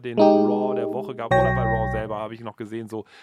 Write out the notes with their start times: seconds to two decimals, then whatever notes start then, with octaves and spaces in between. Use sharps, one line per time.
0.18 G#3 D#4 G4
1.31 B1 F#3 C#5 G5 A#6